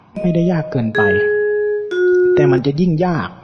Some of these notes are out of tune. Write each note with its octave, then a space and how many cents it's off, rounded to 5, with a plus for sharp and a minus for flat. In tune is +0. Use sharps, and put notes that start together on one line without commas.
D#5 +0
G#4 +10
F#4 -40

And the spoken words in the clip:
ไม่ได้ยากเกินไปแต่มันจะยิ่งยาก